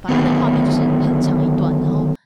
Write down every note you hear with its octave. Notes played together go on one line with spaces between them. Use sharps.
D3 D#3 F#3 B3